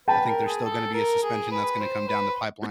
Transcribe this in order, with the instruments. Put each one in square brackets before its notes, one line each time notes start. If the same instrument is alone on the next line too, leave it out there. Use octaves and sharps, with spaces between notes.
[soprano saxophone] B4 [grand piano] G5 A5
[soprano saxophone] A#4
G#4
A4
A#4
G#4
B4
C5
B4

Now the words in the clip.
I think there's still going to be a suspension that's going to come down the pipeline.